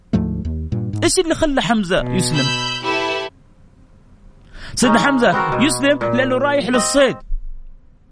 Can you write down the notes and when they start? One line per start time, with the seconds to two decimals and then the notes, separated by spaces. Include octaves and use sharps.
0.13 D2 G#2 F3 A3
0.45 D#2
0.72 G2 A#2
0.93 G#2
2.00 B2
2.35 B5 E6 G6
2.84 E4 G4 A4 B4
4.83 C#3 C#4 D#4
5.32 B3 C4 F#4 A#4
5.52 B2
6.01 A#2
6.74 C4 D#5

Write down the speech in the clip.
إيش اللي خلى حمزة يسلم؟ سيدنا حمزة يسلم لأنه رايح للصيد.